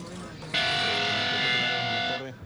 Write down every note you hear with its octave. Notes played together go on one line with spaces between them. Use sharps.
B3 G4 F5 F#5